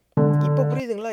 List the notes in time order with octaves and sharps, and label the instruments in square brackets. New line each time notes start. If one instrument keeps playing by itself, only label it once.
[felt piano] D3